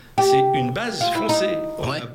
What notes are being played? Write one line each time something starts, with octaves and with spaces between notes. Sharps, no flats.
G4
F4
E4
D#4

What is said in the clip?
c'est une base foncée. On, a,